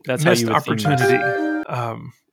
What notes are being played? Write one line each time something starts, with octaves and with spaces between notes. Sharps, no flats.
F5
G4 G5
D5
D#4